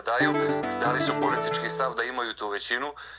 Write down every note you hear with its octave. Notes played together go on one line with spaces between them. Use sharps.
D3 D4 G4
E4 A4
G2
D4 G4
G2 B3 E4
D3
E4
A2 A3 D4
D4 G4
E3 B4
A4 D5
E3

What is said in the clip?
daju. Dali su politički stav da imaju tu većinu